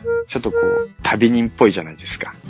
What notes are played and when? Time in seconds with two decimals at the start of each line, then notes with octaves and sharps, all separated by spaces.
0.05 A#4
0.52 A#4